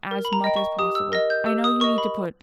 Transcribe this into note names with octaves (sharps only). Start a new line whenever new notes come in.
A#4
B5
A#5
D#5 G5
C#6
G4 D#6
E6
A#4 D#5 A#6
G6
G4 E6
D#6
A#4 D#5 C#6
B5